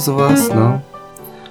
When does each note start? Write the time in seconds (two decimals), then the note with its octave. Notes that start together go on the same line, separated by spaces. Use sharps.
0.18 G#4
0.29 C#4
0.40 A#3
0.50 G3